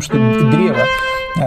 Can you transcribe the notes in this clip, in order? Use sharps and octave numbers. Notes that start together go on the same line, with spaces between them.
A3
C5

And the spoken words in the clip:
что древо э,